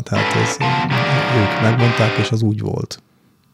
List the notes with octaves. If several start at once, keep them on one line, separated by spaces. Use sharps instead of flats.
C#4 F4 A4 B4 D#5 G#5
B3 F4 F5 A5
C#3 F3 D#4 F#4 G#4 D5
G4 C5 D#5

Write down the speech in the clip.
Tehát az, ők megmondták, és az úgy volt.